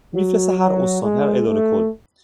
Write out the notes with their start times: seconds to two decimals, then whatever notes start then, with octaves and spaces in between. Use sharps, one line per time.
0.14 F#3
0.58 F#3
1.02 G#3
1.47 A3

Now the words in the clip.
میفرسته هر استان هر اداره کل.